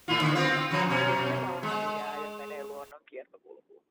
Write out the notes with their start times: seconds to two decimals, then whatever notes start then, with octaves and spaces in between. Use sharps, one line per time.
0.08 A2 E4 F4
0.21 D3
0.35 B3 C4 F4
0.71 F#2 F3
0.90 F#2 B2 C#4
1.63 G#3